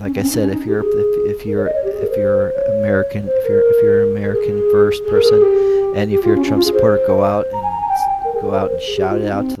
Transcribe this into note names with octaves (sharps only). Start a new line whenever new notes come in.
C#4
C4
C#4
D#4
C#4
D#4
G4
G#4
A#4
C#5
D#5
C#5
G4
G#4
A#4
C5
C#5
C5
A#4
A#4
G#4
G#4
A#4
G#4
G4
G4
F4
C#4
C#4
F4
G#4
C5
A#5
G#5
A#5
G#5
G5
G#5
G5
A#4
G#4
A#4
C5
A#4
C5
G#4
G4
F4
D#4
C4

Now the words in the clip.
like I said, if you're if, if you're if you're American, if you're if you're an American first person, and if you're a Trump supporter, go out and go out and shout it out to